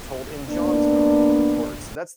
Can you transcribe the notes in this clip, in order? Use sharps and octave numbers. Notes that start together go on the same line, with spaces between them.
A#3 B3 D4